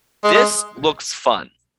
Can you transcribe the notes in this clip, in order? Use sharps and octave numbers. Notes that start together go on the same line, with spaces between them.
G#3
G#3